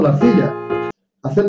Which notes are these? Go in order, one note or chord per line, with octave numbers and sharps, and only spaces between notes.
A#2 F3 F4 G#4
A#2 F3 F4 G#4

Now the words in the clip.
la arcilla. Hacer